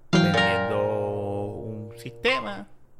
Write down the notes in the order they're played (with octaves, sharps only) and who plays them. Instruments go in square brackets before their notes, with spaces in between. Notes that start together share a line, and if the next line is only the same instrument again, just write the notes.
[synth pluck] E3 F#3 [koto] F5 G5
[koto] A#2 A#4
[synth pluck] C6